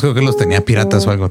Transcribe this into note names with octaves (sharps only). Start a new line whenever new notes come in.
G#4
G3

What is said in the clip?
creo que los tenía piratas o algo